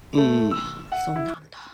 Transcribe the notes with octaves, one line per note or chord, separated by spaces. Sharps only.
A3
E6
F#5
E4